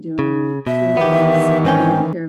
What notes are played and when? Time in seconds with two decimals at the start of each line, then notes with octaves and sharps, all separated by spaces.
0.19 C#3
0.67 B2 E5
0.97 D#3 E3 B3 G4
1.64 G#2 C4 C#4 G5